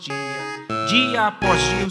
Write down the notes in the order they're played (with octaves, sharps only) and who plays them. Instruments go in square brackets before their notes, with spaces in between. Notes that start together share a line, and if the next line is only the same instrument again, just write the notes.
[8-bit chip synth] G#4 [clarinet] C#5
[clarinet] D#4
[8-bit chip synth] A2 [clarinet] E6
[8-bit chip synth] B1 F#3 A#4 [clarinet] G#5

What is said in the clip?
dia, dia após dia, o